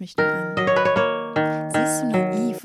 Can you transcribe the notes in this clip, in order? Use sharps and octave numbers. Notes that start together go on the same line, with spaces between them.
D#3 A#4
F#3 D#5
C#5
B4
C#5
A#3 C#5
D#3
D#3
F#3